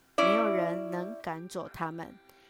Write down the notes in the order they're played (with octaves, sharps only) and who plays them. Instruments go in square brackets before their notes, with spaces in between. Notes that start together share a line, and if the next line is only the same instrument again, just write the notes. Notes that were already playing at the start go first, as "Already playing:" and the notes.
[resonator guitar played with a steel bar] C#4 E4 D5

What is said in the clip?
没有人能赶走他们。